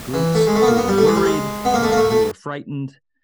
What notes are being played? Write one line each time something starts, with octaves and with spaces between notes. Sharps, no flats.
E3
A3
G#3
A3
B3
A#3
B3
G3
A3
G#3
G3
G#3
B3
A#3
A3
A#3
A3
A3